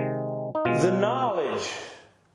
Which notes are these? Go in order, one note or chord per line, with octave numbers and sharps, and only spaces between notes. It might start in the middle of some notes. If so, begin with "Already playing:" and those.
Already playing: C3 D#3 G#3
D#4
B2 G#3 F4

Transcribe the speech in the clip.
the knowledge